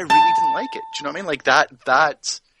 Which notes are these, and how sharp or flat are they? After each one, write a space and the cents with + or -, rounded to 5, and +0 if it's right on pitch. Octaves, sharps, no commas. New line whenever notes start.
A5 +20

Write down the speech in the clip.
really didn't like it. Do you know what I mean? Like that that